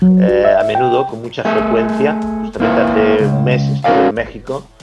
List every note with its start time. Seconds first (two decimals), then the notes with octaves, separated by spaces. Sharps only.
0.02 F#3
0.28 F#4
0.45 E5
0.75 G5
1.45 A3 G#4 E5
2.60 A#3 E4 F4 B4
3.20 C#2
3.84 C#4 F#4 G#4 A#4 D5 F5